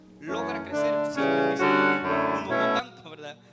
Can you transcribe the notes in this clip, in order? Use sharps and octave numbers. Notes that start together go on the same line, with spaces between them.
F#2 E3 A3 C#4
D3 A3 D4
C#3 E3 G3 C#4
D3 G3 C#4 F#4
F#2 D3 A3 E4
B2 A3 C#4 E4